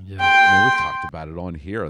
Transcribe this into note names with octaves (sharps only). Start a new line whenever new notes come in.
G5 C6